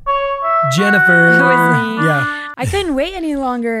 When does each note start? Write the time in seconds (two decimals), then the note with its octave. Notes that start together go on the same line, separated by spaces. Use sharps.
0.07 C#5
0.43 E5
0.79 F#4
1.41 B3
1.98 D4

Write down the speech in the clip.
Jennifer. It was me. Yeah. I couldn't wait any longer.